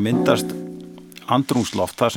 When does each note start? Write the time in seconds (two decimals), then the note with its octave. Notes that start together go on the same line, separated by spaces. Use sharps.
0.12 F3 A#3 C4 D4 F#4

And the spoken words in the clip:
að myndast andrúnsloft þar